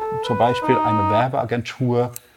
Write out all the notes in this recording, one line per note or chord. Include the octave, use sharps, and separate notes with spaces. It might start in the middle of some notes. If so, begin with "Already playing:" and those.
Already playing: A4
B4
D#4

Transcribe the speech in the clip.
zum Beispiel eine Werbeagentur